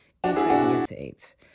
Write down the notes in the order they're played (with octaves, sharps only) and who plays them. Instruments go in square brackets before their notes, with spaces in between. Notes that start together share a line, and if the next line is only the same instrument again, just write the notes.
[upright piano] D4 F#4
E4 G#4
D4 F#4